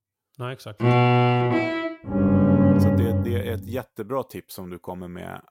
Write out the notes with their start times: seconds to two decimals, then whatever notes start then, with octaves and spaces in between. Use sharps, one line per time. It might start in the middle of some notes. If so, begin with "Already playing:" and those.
0.81 B2
1.53 E4
2.05 F#1 G2 C#4